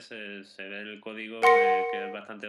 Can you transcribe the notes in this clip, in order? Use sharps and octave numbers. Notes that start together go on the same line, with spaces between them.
A#4 F#5 C6 A#6 C#7